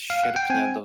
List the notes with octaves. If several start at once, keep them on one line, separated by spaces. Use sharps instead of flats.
F5
F#5
G5
C4 G#5